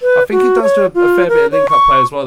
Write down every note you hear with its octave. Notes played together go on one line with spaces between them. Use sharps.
B4
F#4
C#5
F4
A#4
C#5
C#6